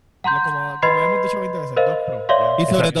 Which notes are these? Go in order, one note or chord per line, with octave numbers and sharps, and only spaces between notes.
F#5 A#5 C6 G6
B4 D#5 B5 C6 G#6 C7
A#4 C5 D#5 F5
C#5 D5 E5 F5 C6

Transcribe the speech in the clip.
lo, como, como hemos dicho 20 veces, Doc Pro, ya. y sobre Exacto.